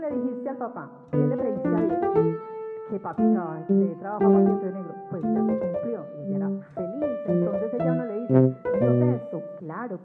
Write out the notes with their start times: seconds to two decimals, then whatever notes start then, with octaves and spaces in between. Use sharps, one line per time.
0.10 B3
1.13 D3 B3
1.38 C4
1.55 C4
1.64 F3 D4
1.77 E4
1.89 F4
2.02 G4
2.15 E3 A4
3.18 A3 F4
3.69 G3
4.21 G3 G4
4.33 F4
4.46 G4
5.23 A3 F4
5.36 G4
5.49 C5
5.61 C5
5.74 D5
6.25 G3
6.77 E5
7.02 D5
7.28 F3 D5
7.42 C5
7.53 D5
7.80 E3 E5
8.30 C3
8.65 B4
8.74 C5
8.81 B2 D5